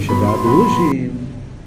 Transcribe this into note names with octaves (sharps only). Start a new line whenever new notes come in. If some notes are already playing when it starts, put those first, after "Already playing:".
B2 F#3 B3 B5
C6
B2 F#3 B3 B5